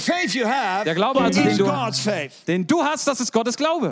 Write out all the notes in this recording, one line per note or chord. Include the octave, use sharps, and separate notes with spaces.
A#6 B6
F#3 C4 C#4
B2 D#4 F#5 C7
C3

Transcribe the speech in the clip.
faith you have Der Glaube also, is den du- God's faith. Den du hast, das ist Gottes Glaube.